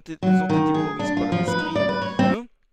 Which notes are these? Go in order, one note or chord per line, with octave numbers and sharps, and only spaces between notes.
F#3
D#3
G#4
D4
F4
F3
B4
D#4
D5
B4
C#5
C4